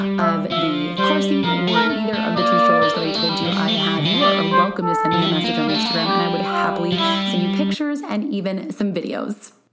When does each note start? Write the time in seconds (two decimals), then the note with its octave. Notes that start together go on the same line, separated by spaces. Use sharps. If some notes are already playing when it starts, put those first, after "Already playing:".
Already playing: G3
0.21 E5
0.51 F3 E5
0.98 G3 C5
1.44 F3 A#4
1.67 A3
1.75 A#4
1.90 A3
2.13 A3
2.36 A#3 D5
2.82 A#3
2.94 A3
3.04 G3
3.15 A3
3.29 G3
3.44 F3
3.52 G3
3.68 A3
3.75 G3
3.98 D3
4.05 E3
4.14 F3
4.21 G3 D5
4.52 C5
4.83 A4
5.13 F3
5.22 G3
5.31 F3
5.44 A#3
5.69 G3
5.75 A3
5.86 A#3
5.96 A3
6.06 G3 G4
6.52 F4
6.92 F3
6.98 G3 E4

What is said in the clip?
of the car seat or either of the two strollers that I told you I have, you are welcome to send me a message on Instagram and I would happily send you pictures and even some videos.